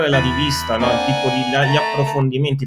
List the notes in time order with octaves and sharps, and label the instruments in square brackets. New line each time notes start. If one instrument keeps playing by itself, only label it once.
[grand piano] E2 A6 D#7 [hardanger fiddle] B5
[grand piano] A#3 C4 D4 [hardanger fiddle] F#5 G#5
[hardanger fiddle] A3 A#5 [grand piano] A6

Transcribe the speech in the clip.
della rivista, no? il tipo di gli approfondimenti,